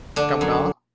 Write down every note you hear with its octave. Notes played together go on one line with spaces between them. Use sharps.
D3 D4
F#2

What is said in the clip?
Trong đó,